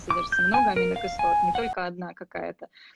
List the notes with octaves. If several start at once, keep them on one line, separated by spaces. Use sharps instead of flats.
D6
G6
G#5
A#4
F5
G#5
F#5